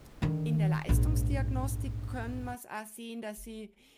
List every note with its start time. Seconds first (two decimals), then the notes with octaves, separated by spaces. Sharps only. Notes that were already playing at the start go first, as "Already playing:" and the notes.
0.22 D3 D#3
0.89 A#1 G#2